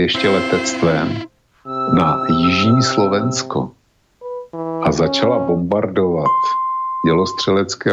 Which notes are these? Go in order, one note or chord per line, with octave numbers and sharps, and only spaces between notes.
C4 E4 F4 C5
C3 E6
B4
E3
C#4
C6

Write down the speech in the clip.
ještě letectvem na jižní Slovensko a začala bombardovat dělostřelecké